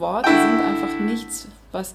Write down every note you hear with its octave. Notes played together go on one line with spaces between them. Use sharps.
D3 E4 F#4 G5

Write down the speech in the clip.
Worte sind einfach nichts, was